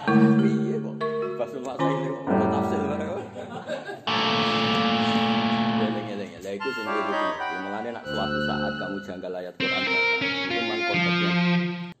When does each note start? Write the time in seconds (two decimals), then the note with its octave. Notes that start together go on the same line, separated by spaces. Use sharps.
0.08 D3 G#3 A3 E4 A#4 C#6
0.39 G4
1.01 A#4 E5 C#6
1.22 F#4
1.79 D#3 C#4 F4 C5 G#5 C6
2.27 F#2 A2 G3
4.07 A#2 A3
6.61 A5 C6 F6
6.86 E4 F4 G4 C#5 D5 F5
7.11 D#4 C#5 D#5 B5 G6
7.40 F#5 G5 B5
8.05 D2 C5 E6 F#6
9.60 C4
9.87 A#4
10.22 C#4
10.51 F4
10.94 F3